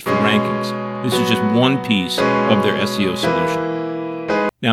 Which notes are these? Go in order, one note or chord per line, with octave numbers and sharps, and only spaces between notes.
B2 G#3 C#4 G#4
F#3 B3 F#4
B2 G#3 C#4 G#4 B4
E3 A#3 E4 B4
G#3 D#4 G#4 B4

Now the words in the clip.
for rankings. This is just one piece of their SEO solution. Now,